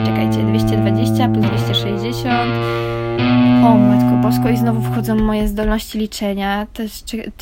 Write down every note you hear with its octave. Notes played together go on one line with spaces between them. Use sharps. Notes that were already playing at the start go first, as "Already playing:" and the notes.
Already playing: A2
A#2
A#2
B2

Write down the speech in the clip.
Czekajcie, 220 plus 260 o Matko Bosko i znowu wchodzą moje zdolności liczenia. To jest,